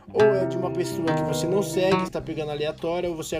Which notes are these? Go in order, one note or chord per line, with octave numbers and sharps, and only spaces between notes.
C3 G4
E4
G4
E4
D#3 B3
B4
E4
E4
F#3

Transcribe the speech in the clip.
Ou é de uma pessoa que você não segue, está pegando aleatória, ou você é